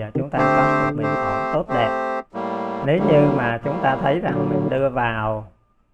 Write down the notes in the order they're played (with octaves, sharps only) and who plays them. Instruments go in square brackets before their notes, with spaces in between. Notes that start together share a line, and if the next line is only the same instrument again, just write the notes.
[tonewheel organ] C3 D#3
[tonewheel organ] D3 [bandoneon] A3 C4 G4 C5
[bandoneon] A3 C4 G4 C5
A3 C4 G4 C5
A2 G3 A#3
[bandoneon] A2 G3 A#3 [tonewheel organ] D3 F#3
[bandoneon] A2 G3 A#3
[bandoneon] A2 G3 A#3 [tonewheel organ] D3 F#3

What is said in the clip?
à, chúng ta có sự bình ổn tốt đẹp. Nếu như mà chúng ta thấy rằng mình đưa vào